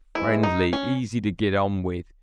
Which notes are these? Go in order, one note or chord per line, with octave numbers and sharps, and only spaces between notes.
G#2 E3 G#3 E4
D#4
C#4